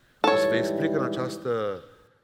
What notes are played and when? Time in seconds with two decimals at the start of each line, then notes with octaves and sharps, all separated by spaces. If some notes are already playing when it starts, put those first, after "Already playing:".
0.24 G#2 E3 G3 A4 C#5